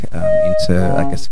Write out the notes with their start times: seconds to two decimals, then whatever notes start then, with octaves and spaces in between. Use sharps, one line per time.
0.21 D#5
0.78 C#3